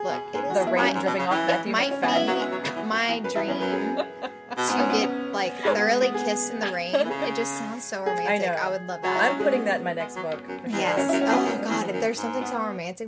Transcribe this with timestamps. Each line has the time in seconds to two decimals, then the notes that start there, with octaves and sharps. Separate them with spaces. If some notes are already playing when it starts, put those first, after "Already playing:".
Already playing: G#4
0.10 B2
0.34 G#2 G#4
0.50 F#4
0.59 E2
0.67 E4
0.78 G#2
0.82 F#2 C#4
0.95 G#2
1.07 B2
1.19 C#3
1.31 E3
1.80 C#4
1.91 C#4
2.03 B3
2.15 E4
2.27 F#3 F#4
2.40 G#3
2.52 F#3
2.64 C#3
2.76 E3
2.92 F#2
3.08 E2
3.24 F#2 B4
3.35 E2 E4
3.48 E2 C#4
3.60 F#2 B4
3.73 G#4
4.58 B2
4.69 G#2 B3
4.80 C#4
4.90 B3
5.65 G#2 G#3
5.78 B3
6.02 B3
6.14 G#4
7.04 E3
7.10 C#3 G#4
8.06 G#4
9.03 F#3 F#4
9.15 E4
9.28 C#4
9.40 G#3
9.52 B3
10.00 G#3
10.16 F#3
10.32 F#2
10.48 F#2
10.72 E2
10.85 G#2
10.97 F#2 C#4
11.09 E4
11.13 F#2
11.21 C#4
11.29 E2
11.32 B3
11.45 F#2
11.69 E2
11.93 F#2
12.17 G#2
12.41 B3